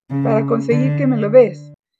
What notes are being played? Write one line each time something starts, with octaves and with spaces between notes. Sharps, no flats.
C#3
D3